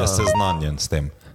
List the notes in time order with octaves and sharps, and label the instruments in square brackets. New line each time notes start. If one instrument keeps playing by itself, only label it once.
[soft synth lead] C6
D#5
A#5